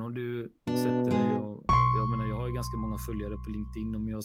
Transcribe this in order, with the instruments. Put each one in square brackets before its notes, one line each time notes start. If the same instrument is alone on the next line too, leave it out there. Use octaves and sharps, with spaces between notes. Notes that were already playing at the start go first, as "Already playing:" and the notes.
[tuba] B2 [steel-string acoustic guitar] D4
[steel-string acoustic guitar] G#3 G#4
[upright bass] B1 [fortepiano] C6 C#6